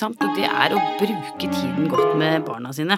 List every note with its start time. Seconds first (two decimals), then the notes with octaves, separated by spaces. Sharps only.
0.21 D4 D#4 G#4 A5 C#6
0.76 G5
1.36 F#2 C#4 D4
1.94 D#3 E3 F4 G#4 C6